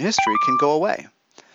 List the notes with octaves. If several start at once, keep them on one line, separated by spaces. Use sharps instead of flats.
G5
B5
D6